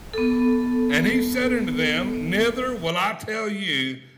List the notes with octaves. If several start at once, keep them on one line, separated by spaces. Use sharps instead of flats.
B3 A4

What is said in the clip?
And he said unto them, Neither will I tell you